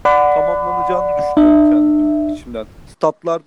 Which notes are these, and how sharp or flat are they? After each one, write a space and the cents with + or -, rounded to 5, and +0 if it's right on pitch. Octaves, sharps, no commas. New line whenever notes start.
D5 +0 F#5 -5 B5 +35
D4 +40 E5 +0